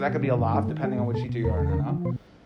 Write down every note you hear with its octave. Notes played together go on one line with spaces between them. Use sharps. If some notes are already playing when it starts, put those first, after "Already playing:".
Already playing: G3
B2
D3
G2
A3 D#4
D#3
G#3 G4
A2
B2 A4
B2
E2 A#4
C#3 A4
D3 A#4
F3
B2 C5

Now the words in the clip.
that could be a lav, depending on which shita you are in hana.